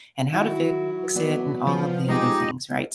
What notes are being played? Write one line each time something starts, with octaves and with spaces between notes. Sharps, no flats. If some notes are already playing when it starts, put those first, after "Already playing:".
D#3 F#3 E4 F#4
E3 B3 D5
F3
F2 G#3 D#4 G4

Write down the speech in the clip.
and how to fix it and all of the other things, right?